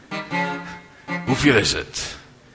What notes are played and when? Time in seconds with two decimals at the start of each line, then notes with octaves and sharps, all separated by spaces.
0.11 D#3 G3
0.31 C#3 F3
1.08 C#3 F3
1.27 D#3 G3